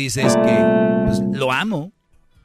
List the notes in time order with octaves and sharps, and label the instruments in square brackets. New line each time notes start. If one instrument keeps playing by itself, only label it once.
[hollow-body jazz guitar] C2 A#2 D5 [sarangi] A3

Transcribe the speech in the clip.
dices que, pues lo amo.